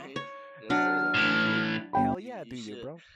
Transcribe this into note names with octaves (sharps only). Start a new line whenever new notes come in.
C#5
F#3 D4 F6
A2 E3
G1 G5 B5